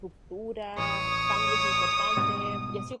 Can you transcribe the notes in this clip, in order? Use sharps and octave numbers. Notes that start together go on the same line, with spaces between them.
A1 C#5 D#6
G#2 B2 G3